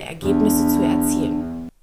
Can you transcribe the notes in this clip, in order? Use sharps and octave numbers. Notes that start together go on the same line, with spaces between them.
E2 D4